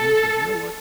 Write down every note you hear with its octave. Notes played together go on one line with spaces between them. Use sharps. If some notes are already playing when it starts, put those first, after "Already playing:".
Already playing: A4